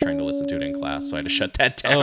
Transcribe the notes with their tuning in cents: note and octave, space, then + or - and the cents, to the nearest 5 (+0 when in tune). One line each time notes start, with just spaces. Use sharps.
C#4 +25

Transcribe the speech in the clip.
trying to listen to it in class. So I had to shut that down.